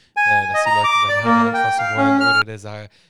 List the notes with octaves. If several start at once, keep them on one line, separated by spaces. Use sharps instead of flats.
G#5
D#5
A#5
D6
D5
A#3
G5
F5
C#4
F6